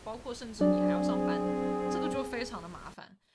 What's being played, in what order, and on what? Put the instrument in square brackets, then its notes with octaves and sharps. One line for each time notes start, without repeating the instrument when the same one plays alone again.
[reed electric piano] F#3 D4 D5 [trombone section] C4 G#4